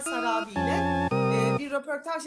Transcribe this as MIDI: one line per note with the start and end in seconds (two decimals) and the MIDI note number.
0.06 0.43 64
0.06 0.43 87
0.06 0.43 89
0.56 1.08 41
0.56 1.08 61
0.56 1.08 80
0.56 1.08 81
1.11 1.57 48
1.11 1.57 55
1.11 1.57 70
1.11 1.57 87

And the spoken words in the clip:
Sarabi ile e, bir röportaj